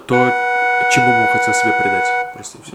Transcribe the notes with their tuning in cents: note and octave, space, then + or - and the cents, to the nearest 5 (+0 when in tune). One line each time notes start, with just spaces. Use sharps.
B4 -30 F#5 +0